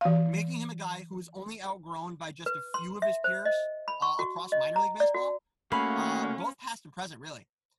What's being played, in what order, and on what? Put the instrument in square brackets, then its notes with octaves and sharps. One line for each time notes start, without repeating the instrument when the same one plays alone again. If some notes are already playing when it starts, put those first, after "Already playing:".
[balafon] E3 F5
[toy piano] B4
C6
E5
C5
D#5
B5
C#6
F#4
D#5
A#5
D5
F#4
[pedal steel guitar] A3 A#3 G#4 [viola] C#4 [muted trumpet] F#4 [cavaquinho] F5 B5